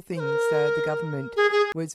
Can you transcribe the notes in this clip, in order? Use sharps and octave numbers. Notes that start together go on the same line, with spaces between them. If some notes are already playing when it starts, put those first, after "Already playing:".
C5
A#4
G#4
G#4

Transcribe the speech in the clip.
things uh, the government was